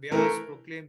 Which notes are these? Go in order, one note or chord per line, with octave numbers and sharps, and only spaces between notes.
E3 A3 E4 A#4